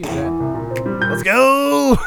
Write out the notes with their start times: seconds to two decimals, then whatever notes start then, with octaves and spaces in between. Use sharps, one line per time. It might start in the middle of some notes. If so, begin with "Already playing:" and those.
0.08 E2
0.25 E3
0.40 C2
0.55 A#2
0.71 C4
0.86 G3
1.01 A#2 G6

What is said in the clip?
Is that Let's go!